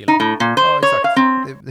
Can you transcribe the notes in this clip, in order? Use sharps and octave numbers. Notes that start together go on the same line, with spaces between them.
D#4
A2
A#2
C5
C#5
F5
C4